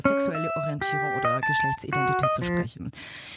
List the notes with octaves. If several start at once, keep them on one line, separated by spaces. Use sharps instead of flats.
C#4
E5
G4
D#5
A5
F#4
D#5
F3